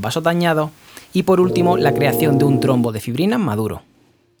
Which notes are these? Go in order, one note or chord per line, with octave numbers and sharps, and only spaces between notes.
B1 A#2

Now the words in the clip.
vasos dañados y por último la creación de un trombo de fibrina maduro.